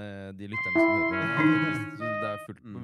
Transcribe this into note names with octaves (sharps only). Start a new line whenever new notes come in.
C6
E4
C#4
D#3 D4 D#4
D#5